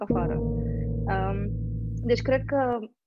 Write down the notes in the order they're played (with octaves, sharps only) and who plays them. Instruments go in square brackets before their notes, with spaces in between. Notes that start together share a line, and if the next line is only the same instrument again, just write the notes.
[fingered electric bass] A1 D3 D#3 A#3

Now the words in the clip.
afară. Um, deci cred că